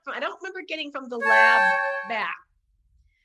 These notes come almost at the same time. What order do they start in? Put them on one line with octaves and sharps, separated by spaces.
C#5 A5 G5